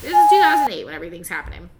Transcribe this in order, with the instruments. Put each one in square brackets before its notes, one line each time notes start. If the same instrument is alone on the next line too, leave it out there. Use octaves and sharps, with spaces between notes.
[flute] G#5